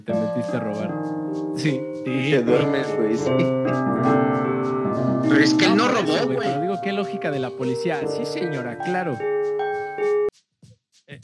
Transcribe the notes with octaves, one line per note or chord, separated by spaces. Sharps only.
F3 D5
D4
F3
D#3 D4
G4
C5
D4
D3 D#5
G#4
D3
C3 C5
C3 D4
A#2
C3
D3 G5
G4
A#2 D#5
C3
A#2
D#4
G5
G#4
F5
G4
G4
A#4
D3 D#5
F4
G5
G#4
G5
G#4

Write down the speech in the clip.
te metiste a robar. Sí, Y te duermes, típico. güey, sí. Pero es que él no robó, güey. Pero digo, qué lógica de la policía. Sí, señora, claro. E-